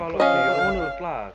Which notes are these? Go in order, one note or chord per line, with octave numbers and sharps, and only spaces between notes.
C#4 D#5 F5